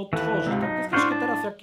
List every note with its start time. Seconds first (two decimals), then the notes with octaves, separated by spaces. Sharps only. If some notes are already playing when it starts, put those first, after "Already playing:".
0.13 D#2 E3 A4 B4
0.46 C#2 G#2 C3
0.63 B1 D#4
0.93 A2 D4 F4 F#4 C5
1.12 A5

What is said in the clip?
odtworzyć. Tak? To jest troszkę teraz jak